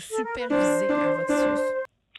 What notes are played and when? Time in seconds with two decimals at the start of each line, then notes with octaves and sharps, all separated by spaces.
0.12 A4
0.24 A#4
0.37 B4
0.50 D4 C5
0.89 D4
1.30 D4